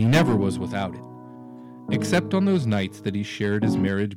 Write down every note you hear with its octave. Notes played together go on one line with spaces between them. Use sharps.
B2 F#3 B3 D#4 F#4
G#2 D#3 A3
D#2 C#3 F#3 C#4